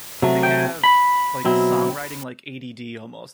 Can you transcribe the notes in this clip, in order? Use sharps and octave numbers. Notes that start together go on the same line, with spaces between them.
C3 F#3 A3
G5
B5
B2 F#3 C4 E4